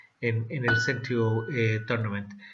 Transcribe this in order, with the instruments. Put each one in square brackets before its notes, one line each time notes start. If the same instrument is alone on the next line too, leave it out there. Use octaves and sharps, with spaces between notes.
[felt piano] F#6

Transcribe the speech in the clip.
en, en, el Centro eh, Tournament.